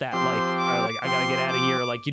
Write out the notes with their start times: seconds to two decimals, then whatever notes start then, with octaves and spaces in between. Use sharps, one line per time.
0.13 F3 C4 G4 C6
0.59 D6
1.04 F3 C4 G4 C6
1.50 D6